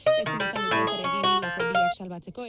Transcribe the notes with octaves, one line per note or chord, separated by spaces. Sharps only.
D#5
D#3
G3
A4
A2
G#4
C#4
F#4
F3
A#3
F5